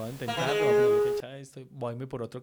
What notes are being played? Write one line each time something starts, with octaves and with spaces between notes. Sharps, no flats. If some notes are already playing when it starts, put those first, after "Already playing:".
A#3
E3
G#3